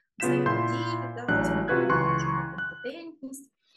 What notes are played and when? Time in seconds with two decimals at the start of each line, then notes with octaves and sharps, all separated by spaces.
0.20 C#3 B3 F4 G6 B6 E7
0.46 A#2 E4 C6 G6
1.28 A1 F#3 D4 F#6
1.68 C3 F4 F#4 B4 F#6 G#6
1.89 C#2 E3 C6 C#6 F#6
2.58 F#6